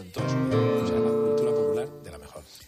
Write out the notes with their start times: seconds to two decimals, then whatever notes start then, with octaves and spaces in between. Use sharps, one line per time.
0.18 C3 D#3
0.51 A#2 D3